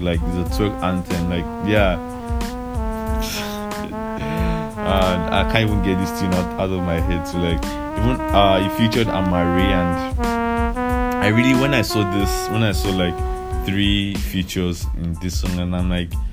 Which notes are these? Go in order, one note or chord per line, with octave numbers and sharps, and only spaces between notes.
B3
C4
B3
A#3
B3
A#3
B3
A3
G#3
A3
A3
G#3
A3
A#3
C4
C#4
C#4
D4
D#4
D#4
D4
C4
A#3
B3
E4
F4
F#4
F#4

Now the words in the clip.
Like it's a twerk anthem. Like yeah. uh, I can't even get this tune out, out of my head. So like even uh, it featured Amaarae and I really when I saw this when I saw like three features in this song, and I'm like,